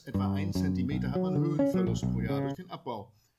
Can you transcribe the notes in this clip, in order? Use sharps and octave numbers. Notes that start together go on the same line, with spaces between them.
G2
F#2
B1
F#3
D3
C#4
F#3
A#1
B1
C#3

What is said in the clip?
Etwa ein Zentimeter hat man Höhenverlust pro Jahr durch den Abbau